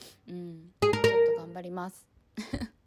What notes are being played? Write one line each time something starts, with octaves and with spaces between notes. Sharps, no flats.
G#4
A#4
A#4